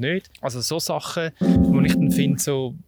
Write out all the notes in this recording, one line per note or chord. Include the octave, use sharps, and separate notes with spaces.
F3 F#3 A3 B3 C4